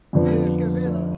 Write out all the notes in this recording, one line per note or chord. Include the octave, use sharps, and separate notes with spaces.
F2 D3 F3 B3